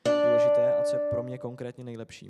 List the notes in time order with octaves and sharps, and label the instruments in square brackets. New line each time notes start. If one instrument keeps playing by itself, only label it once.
[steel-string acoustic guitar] D4 D5